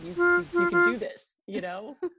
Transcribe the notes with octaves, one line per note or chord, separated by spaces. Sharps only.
F4
F4
F4